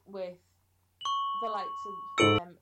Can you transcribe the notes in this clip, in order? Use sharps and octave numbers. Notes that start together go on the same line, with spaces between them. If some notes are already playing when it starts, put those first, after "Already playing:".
C#6 F#7
G#2 A4 E6 C#7 D7 F#7